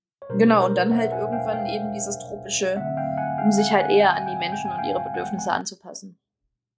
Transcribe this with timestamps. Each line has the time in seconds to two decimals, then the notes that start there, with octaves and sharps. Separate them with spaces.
0.22 C#5
0.29 B2 F#3 A#3 D4 A#4 C5
0.60 A#4 C5
0.76 B4 C#5
0.91 E5 F#5
1.12 F#5 G#5
1.33 F5 G5
1.53 F5 G5
2.76 D3 F#3 A3 C4 E5 F#5
2.97 F5 G5
3.17 F#5 G#5
3.38 F5 G5
3.58 F#5 G#5
3.79 F#5 G#5
4.00 G5
4.13 G#5
4.26 G5
4.40 G#5
4.52 G5
4.65 G#5
4.78 F5 G5
5.14 F#5
5.23 E3 G#3 B3 G5
5.39 F#5 G#5